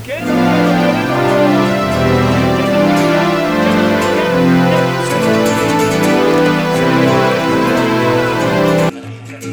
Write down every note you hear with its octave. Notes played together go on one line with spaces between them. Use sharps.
A2 F3 B3 D4 F5
G5
C3 G3 D4 F4
E5
E2 B2 G3 C4
D5
E3 G3 D4 F4
E5
G2 F3 A3 D4 C5
B4
C3 F3 C4 B4
B4
E3 A3 D4 B4
A4
E3 G3 B3 D4 B4
C3 E3 G3 C4 E4
B2 A3 E4 C5
B4
E3 G3 D4 C5